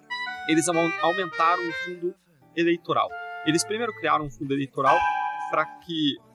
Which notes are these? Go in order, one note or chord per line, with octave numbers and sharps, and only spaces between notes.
B5
F#5
G4
D#5
A#4
C5
A4 F5
B6
G5 G#5 B5 G6 D7 E7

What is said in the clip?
Eles aumentaram o fundo eleitoral. Eles primeiro criaram um fundo eleitoral para que